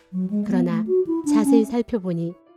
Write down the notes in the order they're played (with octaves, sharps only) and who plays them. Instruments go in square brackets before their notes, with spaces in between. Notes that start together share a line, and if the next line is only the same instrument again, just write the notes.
[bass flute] F#3
G#3
A3
B3
A3
F#4
E4
D4
C#4